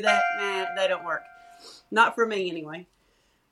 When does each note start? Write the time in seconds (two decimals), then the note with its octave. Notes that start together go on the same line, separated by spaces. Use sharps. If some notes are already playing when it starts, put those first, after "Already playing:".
0.06 F5 F#5 F6 G6 C7 D7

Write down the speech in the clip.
that. Nah, they don't work. Not for me, anyway.